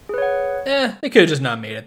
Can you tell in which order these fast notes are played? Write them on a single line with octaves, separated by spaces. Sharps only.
G#4 B4 C#5 F#5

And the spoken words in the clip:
Eh, they could have just not made it.